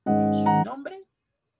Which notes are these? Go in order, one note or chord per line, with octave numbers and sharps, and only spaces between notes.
G#2 D#3 G#3 C#4 D#5 F#5
F#5 A#5